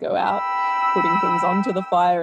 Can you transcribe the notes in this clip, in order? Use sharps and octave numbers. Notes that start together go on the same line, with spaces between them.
G5 B5 E6